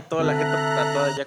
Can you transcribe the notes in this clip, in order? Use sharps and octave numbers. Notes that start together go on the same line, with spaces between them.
D3 C4 F#4 A4 E5 A#5 F#6